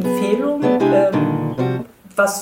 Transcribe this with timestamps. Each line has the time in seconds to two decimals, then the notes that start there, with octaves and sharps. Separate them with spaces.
0.04 B3 G#4
0.62 F#3 A3 B3 G#4 D5
0.80 C3 G#3 D4 E4 G4 G#5
1.12 G2 A#2 D3 D#3
1.58 C3 F3 G3 F#4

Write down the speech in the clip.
Empfehlung, ähm, was